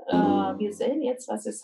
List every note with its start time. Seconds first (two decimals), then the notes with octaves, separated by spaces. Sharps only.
0.12 F2
0.22 G2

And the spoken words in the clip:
äh, wir sehen jetzt, was es